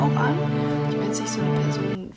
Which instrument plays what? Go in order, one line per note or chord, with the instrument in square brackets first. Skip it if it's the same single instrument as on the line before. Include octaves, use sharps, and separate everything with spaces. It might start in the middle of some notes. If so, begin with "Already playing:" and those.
Already playing: [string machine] B2 A3 D4 A4 [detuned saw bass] D3
[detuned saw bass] D3